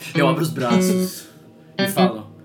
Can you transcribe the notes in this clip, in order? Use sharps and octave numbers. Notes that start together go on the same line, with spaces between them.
E3
F#3
G3
F#3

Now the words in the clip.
Eu abro os braços e falo: